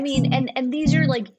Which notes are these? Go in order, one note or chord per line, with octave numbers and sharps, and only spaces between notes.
C3 E3 A#3 C#4
C3 E3 A#3 C#4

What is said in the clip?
mean, and and these are like